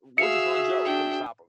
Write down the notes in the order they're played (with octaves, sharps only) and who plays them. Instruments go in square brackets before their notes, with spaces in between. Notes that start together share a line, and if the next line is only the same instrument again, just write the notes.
[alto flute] F#4 [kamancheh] G#4 E5 [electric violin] F5 E6 [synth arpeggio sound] C#7
[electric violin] D4 G5